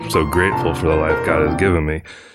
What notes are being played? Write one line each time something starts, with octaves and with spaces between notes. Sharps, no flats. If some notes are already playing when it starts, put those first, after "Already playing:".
Already playing: A#1 A2 E3 A#5
C6
A#5
F1 F2 D3 A5
C5
A#4
G1 F2 C3 E3 D5
G5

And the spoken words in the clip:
So grateful for the life God has given me.